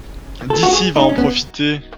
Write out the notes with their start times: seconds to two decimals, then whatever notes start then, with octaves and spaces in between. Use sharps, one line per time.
0.50 A4
0.63 F#4
0.73 G#4
0.96 D#4
1.09 C#4
1.18 B3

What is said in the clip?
DC va en profiter